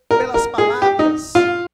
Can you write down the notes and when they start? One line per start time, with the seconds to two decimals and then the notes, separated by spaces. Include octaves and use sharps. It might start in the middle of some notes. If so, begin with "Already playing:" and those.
0.11 A#4
0.34 A#4
0.58 G#4
0.82 G4
0.99 D#4
1.35 F4